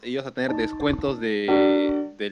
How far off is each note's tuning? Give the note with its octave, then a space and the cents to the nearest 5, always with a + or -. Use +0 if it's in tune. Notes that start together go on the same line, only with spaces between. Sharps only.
D#4 +0 A5 +0
D4 -5 F#4 +40 A#4 -45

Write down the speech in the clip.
ibas a tener descuentos de, de